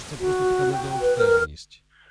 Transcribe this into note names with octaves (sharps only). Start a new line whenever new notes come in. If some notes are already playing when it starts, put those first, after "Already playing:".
F#4
G5
B4
A#4